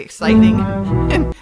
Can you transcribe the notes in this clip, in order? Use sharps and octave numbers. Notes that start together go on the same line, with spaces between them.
A1 G2 A3
G3
B1 B2 E3